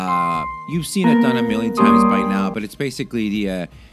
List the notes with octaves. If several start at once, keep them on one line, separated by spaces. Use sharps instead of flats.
C6
A#3 B3 A#4
G3 A#3 C#4 G4 C6 D#6